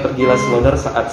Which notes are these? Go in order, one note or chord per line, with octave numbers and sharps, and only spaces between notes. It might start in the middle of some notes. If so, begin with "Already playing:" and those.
C#3 G#3 C6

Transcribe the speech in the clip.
tergilas loader saat